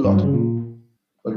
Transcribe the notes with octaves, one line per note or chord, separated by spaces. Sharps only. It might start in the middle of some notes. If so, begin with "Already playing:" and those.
G2
F#3
C#3
A#2